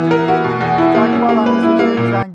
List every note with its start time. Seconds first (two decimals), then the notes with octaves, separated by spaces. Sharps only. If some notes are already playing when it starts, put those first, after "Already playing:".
Already playing: E3 B3
0.11 A#4
0.28 F#4
0.44 B2
0.61 E2
0.78 E4
0.95 A#3
1.13 C#4
1.29 A#3
1.46 B4
1.63 E4
1.79 A#3
1.97 A#2